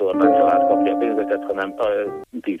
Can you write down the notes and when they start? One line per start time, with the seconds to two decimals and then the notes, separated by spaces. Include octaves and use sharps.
0.13 D4
0.23 C#4 A4 C5 F5
0.46 C#4
0.71 D4
2.07 G4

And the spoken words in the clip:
Orbán család kapja a pénzeket, hanem a 10